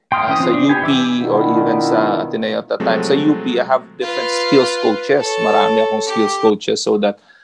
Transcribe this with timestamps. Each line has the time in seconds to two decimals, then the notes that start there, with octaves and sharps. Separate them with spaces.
0.12 G5 C6 D#6 F6
0.28 E3 C#4 D#6
0.40 C4 F4
0.53 D4
0.69 B3 G4 G#5
0.82 E3 E5 D6 E6
1.22 B2 D#3 B3 D4 E4 F4
2.80 C3 F3 F#3 G#3 A3 C4
4.01 F4 B4
5.19 A4 C#5
6.07 G4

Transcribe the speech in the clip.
uh, sa UP or even sa Ateneo at that time, sa UP, I have different skills coaches. Marami akong skills coaches so that